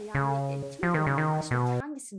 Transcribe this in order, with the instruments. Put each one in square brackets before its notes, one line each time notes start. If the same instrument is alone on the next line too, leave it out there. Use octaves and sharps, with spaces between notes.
[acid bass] C#3
F3
D#3
C#3
D#3
B2